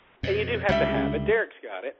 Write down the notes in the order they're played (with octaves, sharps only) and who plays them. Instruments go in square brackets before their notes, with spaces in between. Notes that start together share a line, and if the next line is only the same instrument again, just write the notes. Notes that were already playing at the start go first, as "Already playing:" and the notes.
[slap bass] F2 B2
[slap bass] C#2 D3 [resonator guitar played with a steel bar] G3 E5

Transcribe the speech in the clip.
and you do have to have Mhm. it. Derek's got it.